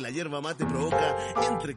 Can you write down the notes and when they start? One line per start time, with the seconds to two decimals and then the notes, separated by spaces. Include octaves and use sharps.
0.62 E2
0.92 G4 A4 A#4 C5 F5 G#5
1.36 G4 A4 B4 F5 G#5 D6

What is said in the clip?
la hierba mate provoca entre